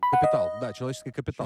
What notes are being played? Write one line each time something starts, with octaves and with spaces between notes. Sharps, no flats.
B5
F#5
D#5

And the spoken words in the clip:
Капитал, да, человеческий капитал.